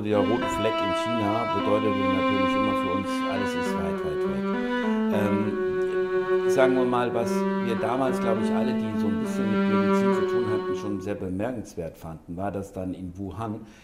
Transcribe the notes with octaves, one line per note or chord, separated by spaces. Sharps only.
C4
E4
E4
C4
C4
B3
G3
F#3
G3
B3
A3
G3
F#3
G3
F#3
G3
A3
A3
G3
F#3